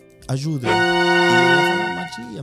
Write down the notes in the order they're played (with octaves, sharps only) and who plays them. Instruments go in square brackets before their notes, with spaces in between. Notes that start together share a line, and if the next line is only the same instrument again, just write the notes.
[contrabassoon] F3 [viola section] F#5 A#5